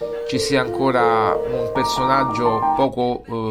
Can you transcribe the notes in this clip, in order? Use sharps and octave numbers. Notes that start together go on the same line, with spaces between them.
A#4 D5
A4 C5
F4
A4 C5
D#5
A#4 D5
C5 D#5
A#5 D6
A#5 D6
A#5 D6
A#5 D6
A5 C6
G5 A#5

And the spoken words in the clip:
ci sia ancora un personaggio poco